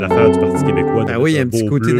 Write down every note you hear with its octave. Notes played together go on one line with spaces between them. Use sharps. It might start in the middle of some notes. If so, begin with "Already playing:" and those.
Already playing: F#2
C4 A4
D3 A4
G4
G4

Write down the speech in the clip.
l'affaire du Parti québécois. de Ben oui, il y a un petit côté bleu.